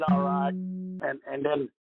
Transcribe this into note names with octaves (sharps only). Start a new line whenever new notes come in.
F#3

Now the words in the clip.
all right, and and then